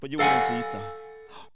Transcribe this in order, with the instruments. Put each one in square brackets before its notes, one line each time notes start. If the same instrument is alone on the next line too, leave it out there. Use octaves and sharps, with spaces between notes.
[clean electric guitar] A4 F5 F#5 G#5